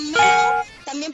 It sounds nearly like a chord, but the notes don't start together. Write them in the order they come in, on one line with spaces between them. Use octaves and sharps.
A#4 G#5 F#5